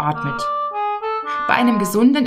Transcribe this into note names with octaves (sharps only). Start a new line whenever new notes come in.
A#3
D5
G#4
A4
D4
G#3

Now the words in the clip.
atmet. Bei einem gesunden